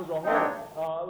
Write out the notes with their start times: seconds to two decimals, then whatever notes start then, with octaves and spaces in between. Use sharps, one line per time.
0.24 D#4
0.26 C4
0.29 B3
0.32 D4
0.34 C#5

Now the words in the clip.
as a whole. Uh,